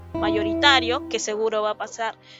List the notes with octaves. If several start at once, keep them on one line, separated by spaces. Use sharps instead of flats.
E4